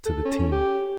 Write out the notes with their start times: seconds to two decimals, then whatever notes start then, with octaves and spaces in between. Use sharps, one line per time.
0.05 A4
0.25 C#4
0.52 G4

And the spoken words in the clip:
to the team.